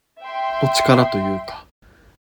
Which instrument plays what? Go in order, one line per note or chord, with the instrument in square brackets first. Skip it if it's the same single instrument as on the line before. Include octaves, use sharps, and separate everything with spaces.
[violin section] E5 G5 C6